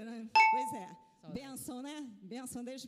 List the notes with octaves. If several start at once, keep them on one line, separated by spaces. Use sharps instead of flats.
A5 C#7